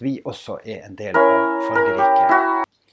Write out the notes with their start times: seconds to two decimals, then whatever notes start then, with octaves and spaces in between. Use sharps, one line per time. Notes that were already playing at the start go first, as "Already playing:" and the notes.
1.14 C#4 E4 A#4
1.75 A#4
1.98 G4
2.29 E4 F#4